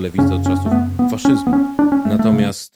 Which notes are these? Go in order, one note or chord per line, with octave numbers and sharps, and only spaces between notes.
F#2 C#3 C#4
C#4
A3
B3
B3
C#4
B3
C#4
D4
C#4
A3
A3
C#3